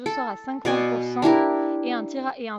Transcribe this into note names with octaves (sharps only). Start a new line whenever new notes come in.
A4
B2 D5 G#5
D4 E4 G4 A#4